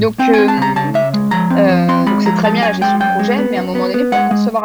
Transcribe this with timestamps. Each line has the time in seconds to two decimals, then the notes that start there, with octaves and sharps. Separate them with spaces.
0.19 C4 G5
0.34 C4 G#5
0.48 A5
0.57 C#3 A#5
0.76 C#3 A5
0.94 C#3 E5
1.14 G#3
1.31 F3 A#5
1.50 C4
1.69 F3
1.88 C4 C6
2.06 G#3 B5
2.25 F3 A#5
2.44 G#3 A5
2.62 F#2 G#5
2.81 G#3 G5
3.00 F#2 G5
3.19 G#3
3.38 B3
3.56 F#2
3.75 B3
3.94 B3
4.12 G#3 F#5
4.31 G#3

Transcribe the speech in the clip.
Donc, donc c'est très bien la gestion de projet, mais à un moment donné, pour concevoir